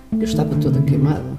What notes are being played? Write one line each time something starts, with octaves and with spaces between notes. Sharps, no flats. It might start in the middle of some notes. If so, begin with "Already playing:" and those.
A3
D#3
D3
C3
C#3
D3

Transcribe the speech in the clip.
Eu estava toda queimada.